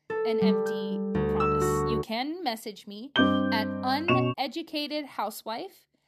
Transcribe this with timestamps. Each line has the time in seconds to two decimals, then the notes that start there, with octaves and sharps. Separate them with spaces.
0.10 A4
0.41 G3
0.66 G6
1.15 D2
1.40 E6
1.61 F#4
3.16 G2 C4 D#5 D6 G6 G7
4.08 B2 C#4 D#5 C#6 E7 F7